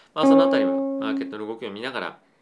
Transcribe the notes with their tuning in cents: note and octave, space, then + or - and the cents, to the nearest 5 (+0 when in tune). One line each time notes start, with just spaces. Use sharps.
C#4 -30